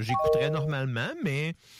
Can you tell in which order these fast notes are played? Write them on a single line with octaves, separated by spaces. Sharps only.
G5 C#6 D#5 A#4